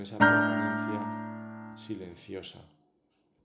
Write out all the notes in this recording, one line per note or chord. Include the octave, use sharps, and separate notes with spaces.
A2 D4 A#5 F6 G6